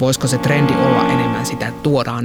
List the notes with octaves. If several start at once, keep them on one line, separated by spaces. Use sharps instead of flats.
F3 A#3 C#4 D4